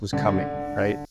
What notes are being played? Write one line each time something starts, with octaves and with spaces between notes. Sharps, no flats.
D3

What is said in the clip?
was coming." right?